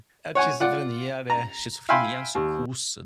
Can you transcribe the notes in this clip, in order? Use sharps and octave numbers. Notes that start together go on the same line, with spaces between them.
C#5 F#5 G#5
F4 D5 F#5
A#5
E5 F5 G5 G#5 B5 C6
D#2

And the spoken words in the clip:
Ja, Schizofreni er det Schizofreni er en psykose.